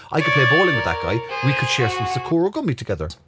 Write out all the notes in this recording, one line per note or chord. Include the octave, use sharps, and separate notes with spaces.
C#5 D5
A#4
G#4 C5
F#4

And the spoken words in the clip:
I could play bowling with that guy. We could share some Sakura gummy together.